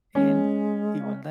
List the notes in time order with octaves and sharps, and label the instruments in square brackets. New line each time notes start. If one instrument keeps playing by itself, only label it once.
[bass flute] G#3 [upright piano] C#4